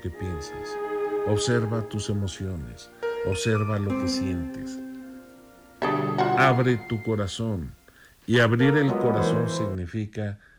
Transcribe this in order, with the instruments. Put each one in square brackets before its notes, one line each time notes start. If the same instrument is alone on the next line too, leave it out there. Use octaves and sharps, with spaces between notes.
[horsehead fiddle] D#4 G#4
[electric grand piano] A#4
D#7
D6
[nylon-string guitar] C4
[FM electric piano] B2 D3 G3 [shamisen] G#4 A4 E5
[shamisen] F4 F#4
[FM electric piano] C7
[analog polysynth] A#3 A4 A#4
[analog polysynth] F#3 G#3 B3 [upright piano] F4 F#4 D#5
[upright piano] E3 A#3 [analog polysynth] C5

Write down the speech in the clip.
que piensas, observa tus emociones, observa lo que sientes. Abre tu corazón. Y abrir el corazón significa